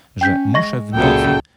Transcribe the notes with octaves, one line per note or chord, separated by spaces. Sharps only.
C#4 G5 G6 B6
G#3 D#5 C#6 A#6
C#2 F#2 A#2 C#3 A4 G5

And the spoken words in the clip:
że muszę w nocy